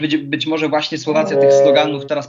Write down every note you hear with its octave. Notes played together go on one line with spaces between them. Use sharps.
G3
A#3
G#3
G3
C#3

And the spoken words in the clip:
być, być może właśnie Słowacja tych sloganów teraz